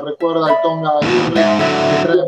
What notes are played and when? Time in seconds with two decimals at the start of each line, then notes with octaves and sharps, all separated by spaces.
0.20 E5
0.46 D5 E5 B5
1.02 D#2 B2
1.36 G#2 D#5 E5
1.59 D3 F#3 E4 A4 E5